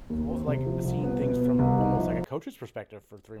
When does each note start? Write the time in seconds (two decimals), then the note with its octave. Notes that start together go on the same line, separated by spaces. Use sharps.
0.10 D#2
0.29 C4
0.47 C3
0.66 F3
0.84 C2
1.03 B3
1.22 B2
1.41 B3
1.59 C2
1.78 D#4
1.97 F3